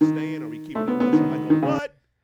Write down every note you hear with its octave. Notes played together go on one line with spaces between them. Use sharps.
D#3
A3
B3
B3
D#3
D#3
C#3